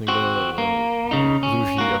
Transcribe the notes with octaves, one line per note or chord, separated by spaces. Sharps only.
C4 F#4
A#3
C#3 D#4
C#4
A#3 F#4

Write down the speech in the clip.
někdo uh, zruší a